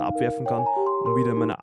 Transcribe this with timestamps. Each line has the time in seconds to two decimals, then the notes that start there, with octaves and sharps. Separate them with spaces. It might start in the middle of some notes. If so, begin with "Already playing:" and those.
Already playing: D#4 F5
0.15 A#4
0.46 C#5 G5
0.58 G#5
0.66 A#5
0.76 G4
0.86 C6
1.06 A#4 C6
1.36 D#4